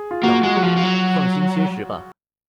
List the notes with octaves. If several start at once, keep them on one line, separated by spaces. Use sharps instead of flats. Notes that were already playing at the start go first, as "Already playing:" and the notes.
Already playing: G#4
F4
A#3 F#4
G#3 F#4
F#3
F3 F#4
F3
F#3